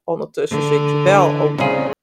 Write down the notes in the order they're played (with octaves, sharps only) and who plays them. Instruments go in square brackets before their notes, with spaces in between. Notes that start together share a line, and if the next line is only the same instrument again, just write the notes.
[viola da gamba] D3
[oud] E3 D4
[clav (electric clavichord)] C2 G#4 [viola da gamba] C#3 [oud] C#4 F4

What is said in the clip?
Ondertussen zit je wel ook